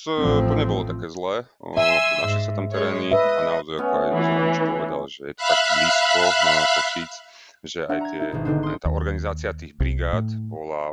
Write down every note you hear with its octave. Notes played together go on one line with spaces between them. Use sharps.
A1 F2 F3 A3 C4
E5 G#5 C6 E6
G#2
G#3 C#5
B4 D#5 E5
A3 B3 C#4
E3
E5 F5 B5 F#6
D4 E5 F#5
A#5 G#6
D#4 E4 E5
G#1 B2
D3 B3 C4 D4 D#4
C6 D#6
D#2
C2
A2